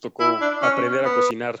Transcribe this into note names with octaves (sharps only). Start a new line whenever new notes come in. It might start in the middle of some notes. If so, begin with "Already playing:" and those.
E4
D4
C#4
B3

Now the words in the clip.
tocó aprender a cocinar,